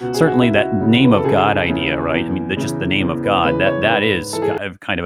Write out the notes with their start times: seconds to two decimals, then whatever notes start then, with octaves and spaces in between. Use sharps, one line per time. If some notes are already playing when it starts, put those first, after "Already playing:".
Already playing: C#2 B2 F#4
0.14 G#4
0.27 F#4
0.36 C#2
0.41 E4
0.56 F#4
0.81 C#3 E3
1.04 B4
1.14 A4
1.24 C#2 G#4
1.69 C#3 E3
2.13 E2
2.57 C#3 E3
3.01 E2
3.24 B4
3.45 C#3 E3 B4
3.67 C#5
3.90 G#2 B4
4.33 E3 A4
4.42 G#4